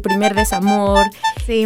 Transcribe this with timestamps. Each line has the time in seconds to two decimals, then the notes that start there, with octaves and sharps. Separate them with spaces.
0.09 A5
0.23 G5
0.37 A5
0.51 G5
0.67 G5
0.96 A5
1.24 A5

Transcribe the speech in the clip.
primer desamor. Sí,